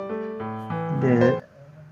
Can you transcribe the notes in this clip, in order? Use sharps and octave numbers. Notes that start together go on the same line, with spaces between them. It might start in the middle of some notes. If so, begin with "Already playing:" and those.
Already playing: G3 D5
A3
A2
E3
A2
C5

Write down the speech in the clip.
で、